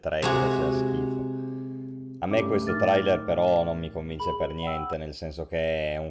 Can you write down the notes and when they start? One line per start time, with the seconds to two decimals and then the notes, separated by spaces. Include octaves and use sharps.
0.22 C3 G#3 F#4
2.31 G2 C#3 A3 D6
2.67 A2 D#3 D6 F6 A6
4.19 G#4 B5 F#7
4.63 F#5 G5 E6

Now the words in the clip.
3 che faceva schifo. A me questo trailer però non mi convince per niente, nel senso che è un